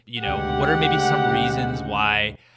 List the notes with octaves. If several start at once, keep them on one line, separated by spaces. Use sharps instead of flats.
D2 C#3 G#3 G4 F#5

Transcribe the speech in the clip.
You know, what are maybe some reasons why